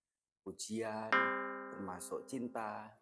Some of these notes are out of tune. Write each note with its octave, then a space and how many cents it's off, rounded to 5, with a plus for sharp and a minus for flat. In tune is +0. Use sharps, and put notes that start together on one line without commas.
G3 +40 C4 +0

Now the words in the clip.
pujian, termasuk cinta,